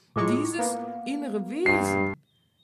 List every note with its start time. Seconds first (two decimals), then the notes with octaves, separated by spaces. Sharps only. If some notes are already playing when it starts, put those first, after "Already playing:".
0.16 A2 G#3 E4 F4 C#6 D6
0.59 A#3 B3 F5
1.66 G2 C7